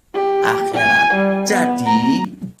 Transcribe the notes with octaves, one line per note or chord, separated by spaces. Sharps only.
G4
G#5
G3
B3
A#5